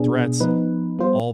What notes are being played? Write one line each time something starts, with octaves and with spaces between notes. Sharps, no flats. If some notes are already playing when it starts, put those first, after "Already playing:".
Already playing: B2 B3 D4 G#4
F3 B3 D#4 B4
G3 B3 F4 C5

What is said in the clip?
threats, all